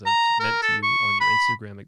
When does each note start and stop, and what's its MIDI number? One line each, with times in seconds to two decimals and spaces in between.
0.06 0.36 82
0.40 0.62 70
0.62 0.76 69
0.83 1.18 85
1.21 1.52 83